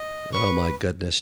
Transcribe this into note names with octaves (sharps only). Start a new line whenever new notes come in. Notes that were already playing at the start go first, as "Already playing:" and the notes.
Already playing: D#5
B4 C#6